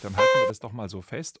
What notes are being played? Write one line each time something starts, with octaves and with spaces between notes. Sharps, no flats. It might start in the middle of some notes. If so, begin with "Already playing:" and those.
C5